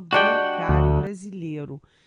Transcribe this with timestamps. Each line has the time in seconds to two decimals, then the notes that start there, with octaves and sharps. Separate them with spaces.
0.13 G#3 D4 F#4 G4 F#5 G5
0.69 D2